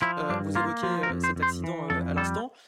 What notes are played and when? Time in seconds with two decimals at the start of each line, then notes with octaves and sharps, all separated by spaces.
0.02 F3 E4
0.30 G2 D4
0.55 A#3 F4
0.83 F3
1.03 A#4
1.10 F2
1.24 C5
1.36 F2
1.43 C5
1.64 E3
1.90 F2 A4
2.17 G3 A4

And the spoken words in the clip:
Euh, vous évoquez euh, cet accident à l'instant.